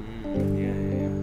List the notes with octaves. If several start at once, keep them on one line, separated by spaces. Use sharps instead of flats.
D4
G2 D3 G3 C4
B3
C4
D4